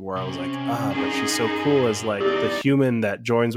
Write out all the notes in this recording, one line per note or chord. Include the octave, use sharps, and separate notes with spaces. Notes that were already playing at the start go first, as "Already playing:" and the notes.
C3 C#4
D#4 F#4 G#4 A#4
B3 D#4 E4 G4 D5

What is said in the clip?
War, I was like, ah, but she's so cool as like the human that joins